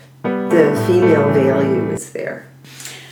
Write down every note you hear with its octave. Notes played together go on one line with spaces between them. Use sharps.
G3 B3
G3 A3
A2
G3 A3
E3
G3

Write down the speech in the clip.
the female value is there.